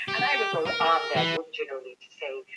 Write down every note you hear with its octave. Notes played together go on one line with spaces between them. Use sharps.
G4
A#4
A#4
E3